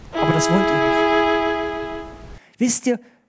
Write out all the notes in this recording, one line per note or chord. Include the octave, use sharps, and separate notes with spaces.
E4 G#4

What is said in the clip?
Aber das wollt ihr nicht. Wisst ihr,